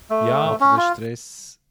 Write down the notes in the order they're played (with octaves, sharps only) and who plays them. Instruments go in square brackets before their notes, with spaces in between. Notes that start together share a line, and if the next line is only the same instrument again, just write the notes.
[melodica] A3
C#4
F4